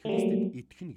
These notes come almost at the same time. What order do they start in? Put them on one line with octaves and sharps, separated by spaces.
A3 G3 A#3 F#3